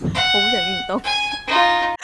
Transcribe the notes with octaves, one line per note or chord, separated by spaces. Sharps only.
F#5
G#5
D#4 F4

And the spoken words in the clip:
我不喜欢运动。